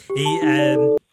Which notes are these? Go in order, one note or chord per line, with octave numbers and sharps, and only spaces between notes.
G4
A5
D#4
D5
A4